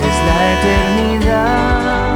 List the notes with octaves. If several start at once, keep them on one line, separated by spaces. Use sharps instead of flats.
B3 E4